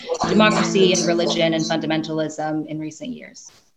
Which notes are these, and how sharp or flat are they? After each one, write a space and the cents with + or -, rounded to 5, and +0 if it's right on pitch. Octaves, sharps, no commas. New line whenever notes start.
E3 +35 A3 +10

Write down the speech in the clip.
democracy and religion and fundamentalism in recent years.